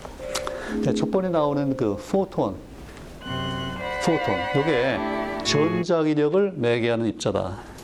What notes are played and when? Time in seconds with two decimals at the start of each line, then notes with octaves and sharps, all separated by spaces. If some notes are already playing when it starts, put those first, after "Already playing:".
0.18 C5 D5
0.67 A3 C4 D4 E4 G#4
1.25 C5
3.23 F#2 C3 C6 F#6
3.78 C5 D5 F#5 B5
4.91 A3 D4 E4 G4 A4 D5
5.42 A2 F#4 G#4